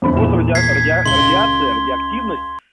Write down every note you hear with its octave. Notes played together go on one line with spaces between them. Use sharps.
F2 D3 B5
E2 A#2 E7
G#6 B6 C7
C#2 C6 G7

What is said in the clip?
Так вот, ради, ради, радиация, радиоактивность–